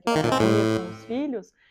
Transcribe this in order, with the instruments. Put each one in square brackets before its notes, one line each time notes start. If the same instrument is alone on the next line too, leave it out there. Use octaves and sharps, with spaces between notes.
[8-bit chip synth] A#3
D#3
A#2
C4
A2